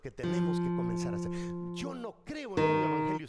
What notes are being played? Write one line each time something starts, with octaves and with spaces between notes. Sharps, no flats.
F3
D#3